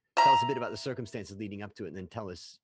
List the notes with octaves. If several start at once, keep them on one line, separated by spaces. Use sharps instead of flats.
E5 A#5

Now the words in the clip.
tell us a bit about the circumstances leading up to it and then tell us